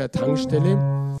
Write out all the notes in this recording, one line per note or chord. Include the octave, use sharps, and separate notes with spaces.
C4
C#3